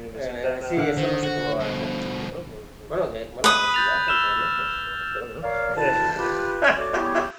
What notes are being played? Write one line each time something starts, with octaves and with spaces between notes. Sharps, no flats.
D3 F5 F#5
D#3 C5
F#4
G2 B2
B4 D#6
G6 A6 F7
E6 F6 E7
A#4 C#5 D5 F5
D2 B2 E4 B4 A5
F4 G4 B4
A3 F#4 C#5 D5
G3 B3 E4 G4 G#4 C#5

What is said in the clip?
me presentan Eh, a... sí, eso no sé cómo lo van a hacer. Bueno, pues, pues- Bueno, de- bueno, a ver si lo hacen realmente. espero que no. Eh,